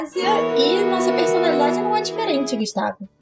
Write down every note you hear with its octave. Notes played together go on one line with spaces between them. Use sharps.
E3 B3 A#4 C#5
F#4 A#4
E4 G#4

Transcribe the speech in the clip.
Ásia e nossa personalidade não é diferente, Gustavo.